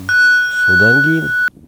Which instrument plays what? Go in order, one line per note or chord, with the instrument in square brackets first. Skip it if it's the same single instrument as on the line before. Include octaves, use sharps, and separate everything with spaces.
[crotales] F#6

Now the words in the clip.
содан кейін